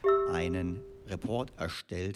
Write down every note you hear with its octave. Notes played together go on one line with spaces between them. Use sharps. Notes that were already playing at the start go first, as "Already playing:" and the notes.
G4 E5 E6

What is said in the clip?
einen Report erstellt